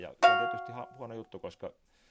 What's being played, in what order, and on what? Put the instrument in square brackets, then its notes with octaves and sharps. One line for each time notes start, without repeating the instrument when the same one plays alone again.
[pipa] F#4 F5